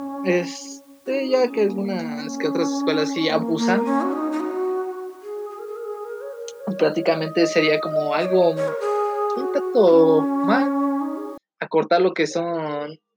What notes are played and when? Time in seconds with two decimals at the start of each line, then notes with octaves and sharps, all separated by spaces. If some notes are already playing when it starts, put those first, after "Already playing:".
Already playing: C#4
1.06 F#4
1.10 D#4
1.28 G#4
1.41 A#3
1.47 C#4
1.65 A#3
2.20 C#4
3.30 A#3
3.57 A#3
3.85 C#4
4.01 F#4
4.12 D#4
4.32 D#4
4.40 F#4
5.22 G#4
5.50 G#4
5.59 A#4
5.67 G#4
5.76 A#4
5.85 G#4
6.05 A#4
6.21 C#5
6.33 A#4
6.60 C#5
6.78 D#5
6.97 C#5
7.15 D#5
8.19 D#5
8.25 C#5
8.56 C#5
8.68 A#4
8.80 G#4
9.36 F#4
9.90 C#4
11.01 D#4
11.17 G#4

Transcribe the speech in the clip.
este, ya que algunas que otras escuelas sí abusan, prácticamente sería como algo un tanto mal acortar lo que son